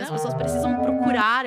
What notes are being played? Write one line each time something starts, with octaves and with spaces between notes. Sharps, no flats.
D#3
C3
E2
B3
F2
B3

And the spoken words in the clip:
As Não. pessoas precisam procurar.